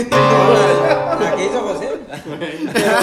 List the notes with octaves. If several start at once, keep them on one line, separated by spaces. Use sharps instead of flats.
C#3 B3 C4 D4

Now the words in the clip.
No, la, la- que hizo José.